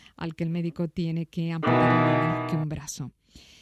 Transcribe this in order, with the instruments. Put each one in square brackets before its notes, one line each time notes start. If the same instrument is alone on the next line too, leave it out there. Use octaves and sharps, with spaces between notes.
[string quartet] B2 D#3 E3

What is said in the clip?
al que el médico tiene que amputarle nada menos que un brazo.